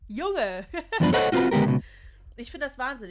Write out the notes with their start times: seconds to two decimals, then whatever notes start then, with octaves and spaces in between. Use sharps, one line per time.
1.00 E2 G2 F3 B3 D4 B4
1.13 A4 C5 C#5 D#5 F#5
1.32 B3 C4 F4 F#4
1.51 D3 G#3 B3 G4 A#4
1.66 C#2 B2